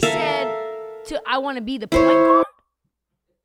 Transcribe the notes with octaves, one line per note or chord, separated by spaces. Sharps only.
A4 A#4 E5 F5
E4 C5 C#5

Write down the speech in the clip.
said to I want to be the point guard.